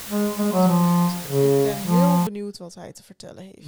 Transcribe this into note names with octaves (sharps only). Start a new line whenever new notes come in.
G#3
G#3
F#3
F3
C#3
F3